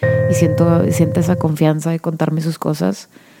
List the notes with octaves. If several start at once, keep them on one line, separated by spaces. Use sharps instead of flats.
G2 A#2 D#3 C5 A#6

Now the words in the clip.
y siento, siento esa confianza de contarme sus cosas.